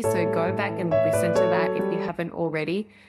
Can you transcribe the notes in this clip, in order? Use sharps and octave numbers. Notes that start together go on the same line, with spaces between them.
A2 A4 C#5
G3
A2
E3
A2 C#5 E5
A2 B4 D5
F#3 A4 C#5
F#3
G3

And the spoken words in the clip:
So go back and listen to that if you haven't already.